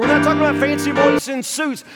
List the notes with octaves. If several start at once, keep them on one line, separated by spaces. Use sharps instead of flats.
G2 E3 A#3 G4 A#4
F3 A3 D4 A#4 D5